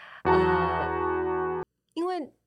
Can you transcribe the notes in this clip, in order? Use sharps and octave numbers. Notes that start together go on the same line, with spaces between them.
E2 F#4 A5 A#5